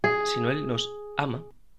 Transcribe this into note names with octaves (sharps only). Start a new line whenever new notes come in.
G#4